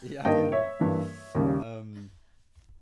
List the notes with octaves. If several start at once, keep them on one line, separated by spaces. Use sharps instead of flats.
G2 D#3 A#3 D#5 G5
C#5 E5
G2 E3 A#3
D#2 C#3 G3